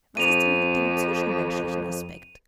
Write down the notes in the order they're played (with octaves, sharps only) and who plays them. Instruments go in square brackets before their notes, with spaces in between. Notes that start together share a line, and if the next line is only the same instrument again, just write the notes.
[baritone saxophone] F2 [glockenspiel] D#7 F7